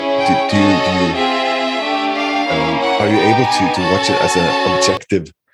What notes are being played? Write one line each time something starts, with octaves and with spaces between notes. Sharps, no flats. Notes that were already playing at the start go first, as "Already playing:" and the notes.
Already playing: C#4 E4 G#4
G5
C#4 F#4 A4 D#5
C4 F4 G#4 E5
A3 D4 G4
F5
A#3 C#4 E4
F#5
B3 D#4 G4 G5
G#5
C#4 F#4 A4 A5
C#4 F#4 A4